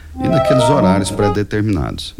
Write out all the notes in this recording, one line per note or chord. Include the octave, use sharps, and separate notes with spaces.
C4
E5
D#5
A#4
F#3
C#3
G#2
G#4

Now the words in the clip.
E naqueles horários pré-determinados.